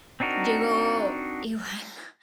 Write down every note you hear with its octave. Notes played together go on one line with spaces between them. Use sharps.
C4 D4 D#4 F#4 A#4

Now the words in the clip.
llegó igual